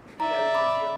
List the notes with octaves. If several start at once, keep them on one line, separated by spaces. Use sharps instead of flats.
D5 E5 A#5
B5 D6